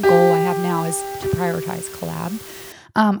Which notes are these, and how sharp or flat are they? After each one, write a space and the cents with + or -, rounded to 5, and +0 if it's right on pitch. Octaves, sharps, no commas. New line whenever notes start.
G4 +10
G4 -15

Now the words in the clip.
goal I have now is to prioritize collab. Um,